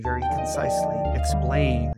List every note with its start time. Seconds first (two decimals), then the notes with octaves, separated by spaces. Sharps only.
0.05 D#2 A5
0.22 G5
0.29 D3 F3
0.38 D#5
0.55 D#2 D5
0.80 D3 F3
1.05 D2 F5
1.12 D#5
1.18 F5
1.30 D3 G3
1.54 D2 D#5